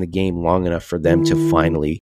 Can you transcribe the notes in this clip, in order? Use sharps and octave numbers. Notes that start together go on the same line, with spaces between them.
D#1
D#3 E4